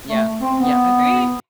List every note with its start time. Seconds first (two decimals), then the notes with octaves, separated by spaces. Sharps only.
0.08 A3
0.41 C4
0.58 B3